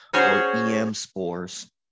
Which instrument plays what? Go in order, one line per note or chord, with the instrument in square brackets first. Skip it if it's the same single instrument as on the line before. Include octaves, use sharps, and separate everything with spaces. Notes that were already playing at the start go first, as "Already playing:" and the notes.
[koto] C#4 F#4 G#4 C5 C#5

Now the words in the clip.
or EM spores,